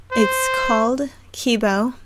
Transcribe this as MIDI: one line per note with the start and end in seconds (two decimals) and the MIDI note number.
0.12 0.87 72